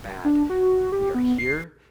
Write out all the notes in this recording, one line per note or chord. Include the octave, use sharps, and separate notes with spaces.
D4
F#4
G4
B3
C7